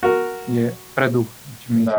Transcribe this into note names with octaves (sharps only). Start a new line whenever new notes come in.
F#4 A#4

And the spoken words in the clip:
je predugo. Znači mi Da.